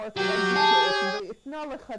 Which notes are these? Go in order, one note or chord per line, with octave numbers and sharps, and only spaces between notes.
F#3 G4
G#4 A5
C#5